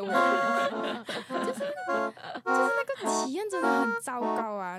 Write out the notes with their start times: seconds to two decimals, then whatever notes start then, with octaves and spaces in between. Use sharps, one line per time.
0.09 F#5
0.13 C4 F4 C#5 F5
0.71 A3 C#4 F4
1.30 C4 F4
1.76 F#5
1.88 A3 C#4 F4 C#5 F5
2.46 C4 F#4 A#4
3.04 A3 D#4 F#4
3.53 C5
3.62 A#3 C#4 F#4 A#4
4.20 A3 D#4 F#4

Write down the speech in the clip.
我就是就是那个体验真的很糟糕啊。